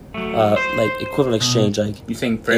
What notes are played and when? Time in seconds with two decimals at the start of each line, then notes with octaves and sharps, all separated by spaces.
0.14 F#3 A3
0.56 C5
1.40 B2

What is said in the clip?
Uh, like equivalent exchange, like you think for Yeah.